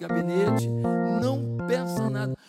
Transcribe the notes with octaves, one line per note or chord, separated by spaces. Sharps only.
F3 A#3
A#2 A3 C4
F3 A#3
A#2
F3
C3 A3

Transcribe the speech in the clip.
gabinete, não peça nada.